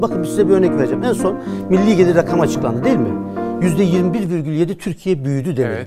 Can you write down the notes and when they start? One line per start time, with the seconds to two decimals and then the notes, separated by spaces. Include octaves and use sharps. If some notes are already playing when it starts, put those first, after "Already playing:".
Already playing: A#2
0.11 A#3 D#4
0.38 D#3
0.65 A#3 D#4
0.92 G3
1.19 C4 F4
1.47 G2 G3
1.73 C4 F4
2.00 C3
2.28 D#3 A#3 F4
2.55 C3
2.82 D#3 A#3 F4
3.09 G2 G3
3.36 A#3 F4
3.63 G2 G3
3.91 A#3 F4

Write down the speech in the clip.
Bakın size bir örnek vereceğim. En son milli gelir rakamı açıklandı değil mi? %21,7 Türkiye büyüdü denildi.